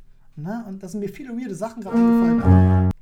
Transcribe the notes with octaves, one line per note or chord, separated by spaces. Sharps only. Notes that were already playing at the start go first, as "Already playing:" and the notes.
A#3
F#2